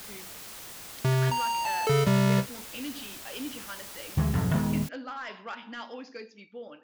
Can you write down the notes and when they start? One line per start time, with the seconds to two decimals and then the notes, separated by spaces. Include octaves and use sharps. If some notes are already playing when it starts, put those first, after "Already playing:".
1.05 C3
1.32 A#5
1.65 A5
1.87 C#3 A4
2.07 C3 G3
4.17 D2 E3 G#3
4.33 B1 F2 G#2
4.54 D#1 D#3 G#3 B3